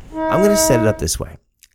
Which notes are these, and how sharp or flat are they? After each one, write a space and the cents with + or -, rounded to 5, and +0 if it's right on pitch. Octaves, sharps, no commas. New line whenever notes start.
D#4 +40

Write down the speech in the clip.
I'm going to set it up this way